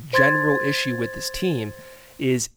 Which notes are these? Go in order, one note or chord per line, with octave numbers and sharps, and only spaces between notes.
C5 C6 G#6 A6